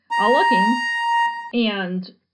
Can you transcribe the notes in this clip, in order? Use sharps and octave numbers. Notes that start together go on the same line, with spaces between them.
A#5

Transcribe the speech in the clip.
all uh, looking. And